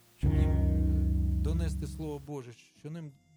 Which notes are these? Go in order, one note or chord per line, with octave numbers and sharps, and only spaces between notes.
C#2 F#2 D#3